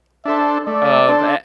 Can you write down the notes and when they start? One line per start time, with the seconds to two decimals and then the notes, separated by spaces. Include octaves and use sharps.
0.25 D4 A4 C5 E5
0.67 A3 D5
1.08 D4 A4 C5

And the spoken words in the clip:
of,